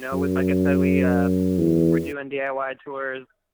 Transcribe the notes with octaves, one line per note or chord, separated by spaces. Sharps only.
F#2
E2